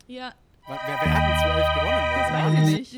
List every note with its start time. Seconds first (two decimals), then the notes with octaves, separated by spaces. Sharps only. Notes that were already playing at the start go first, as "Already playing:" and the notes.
0.61 D#5 G5 B5
1.06 D#2
2.25 D#3 A#6